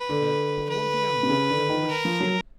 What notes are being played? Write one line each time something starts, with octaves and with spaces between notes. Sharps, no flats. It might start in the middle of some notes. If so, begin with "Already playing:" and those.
Already playing: B4
D3
B4
C3
C#3
D3
D#3
A#4
F3
F#3